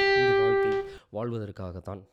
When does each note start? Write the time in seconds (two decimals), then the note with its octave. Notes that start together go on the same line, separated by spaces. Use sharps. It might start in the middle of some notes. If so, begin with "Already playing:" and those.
Already playing: G4